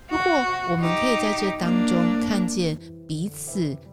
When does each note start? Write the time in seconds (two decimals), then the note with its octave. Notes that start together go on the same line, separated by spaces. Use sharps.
0.11 F#4
0.80 D#4 G4
1.60 A#3 D4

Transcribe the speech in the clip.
如果我们可以在这当中看见彼此